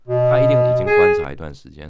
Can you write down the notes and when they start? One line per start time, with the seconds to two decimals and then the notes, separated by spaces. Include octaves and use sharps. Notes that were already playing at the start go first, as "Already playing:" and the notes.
0.08 B2
0.86 G#4